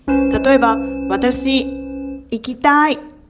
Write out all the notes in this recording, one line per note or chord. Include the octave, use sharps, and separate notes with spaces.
C2 C#4 B4 C5 E7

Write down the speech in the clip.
例えば、私、行きたい。